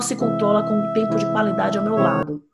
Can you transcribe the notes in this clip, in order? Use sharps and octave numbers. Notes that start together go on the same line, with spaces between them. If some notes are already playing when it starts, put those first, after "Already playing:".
Already playing: C3 E3 G#3 C4 E4
C3 E3 G#3 C4 E4 E5
C3 E3 G#3 C4 E4
C3 E3 G#3 C4 E4 C#5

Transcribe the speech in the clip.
se controla com o tempo de qualidade ao meu lado